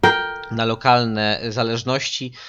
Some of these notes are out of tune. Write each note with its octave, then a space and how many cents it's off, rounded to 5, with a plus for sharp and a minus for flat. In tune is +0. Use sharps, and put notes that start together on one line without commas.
A#4 +10 G5 +0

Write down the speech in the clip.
na lokalne zależności,